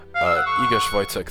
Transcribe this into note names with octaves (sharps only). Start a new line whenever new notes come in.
F5
E6
F#5
C#6